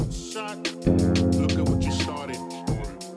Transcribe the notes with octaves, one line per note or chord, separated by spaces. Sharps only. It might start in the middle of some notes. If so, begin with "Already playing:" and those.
F2 G#2